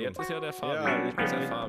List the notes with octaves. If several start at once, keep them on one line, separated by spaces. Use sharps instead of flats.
F#4 C5
F#3 G3 B3 C#4 D4 F#4
F3 G3 A#3 B3 C#4 D#4